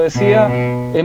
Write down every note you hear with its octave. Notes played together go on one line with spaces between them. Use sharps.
B2
B2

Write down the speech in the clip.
decía es